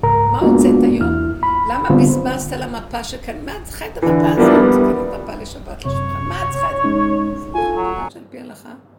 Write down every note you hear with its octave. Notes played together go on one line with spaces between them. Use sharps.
C#2 G#2 A#4 A#5
G#3 A#3 B3 D4 F4 F#4
E2 E4 F6
B5
D3 G3 B3 C4 F4 C5
D3 E3
F3 G3 A#3 B3 D4 E4
G3 B3
F#2 C3 C#5
G#3 C#4 D#4
F4 A4 G#5
F#3